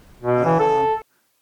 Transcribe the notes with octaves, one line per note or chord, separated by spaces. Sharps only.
B2
E3
A4